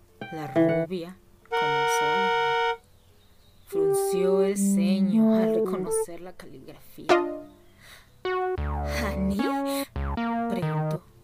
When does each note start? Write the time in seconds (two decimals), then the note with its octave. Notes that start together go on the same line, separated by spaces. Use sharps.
0.21 G5
0.56 E3
0.69 F#5
1.52 A#4 F#5
3.72 G4
4.56 G3
5.13 A3
5.65 F#3
5.87 A4
7.09 D4 F4 D#5
8.25 F#4
8.58 D2
9.39 C#4
9.96 C#2
10.17 A#3
10.62 D#3